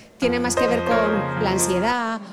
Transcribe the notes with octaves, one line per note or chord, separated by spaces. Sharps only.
F2
F2
C5 D#5
F2
C5
A#3 A#4 C#5
C#3
F2
F3